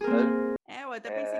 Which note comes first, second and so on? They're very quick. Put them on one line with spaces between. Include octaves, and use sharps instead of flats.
G#4 A#4 C4 A#3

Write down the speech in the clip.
sabe? É, eu até pensei é...